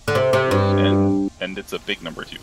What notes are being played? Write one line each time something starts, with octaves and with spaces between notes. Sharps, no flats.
D3
C3
C3
G2